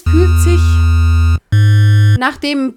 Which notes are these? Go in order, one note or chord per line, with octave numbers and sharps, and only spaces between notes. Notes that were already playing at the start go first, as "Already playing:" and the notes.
E2
G#2